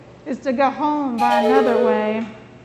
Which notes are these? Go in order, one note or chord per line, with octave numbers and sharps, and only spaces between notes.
G#5
D#5
A4
G#4
B4